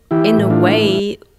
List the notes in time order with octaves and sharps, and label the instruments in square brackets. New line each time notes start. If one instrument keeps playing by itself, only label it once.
[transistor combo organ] E3 E4 G4
A2
D4 F4
E3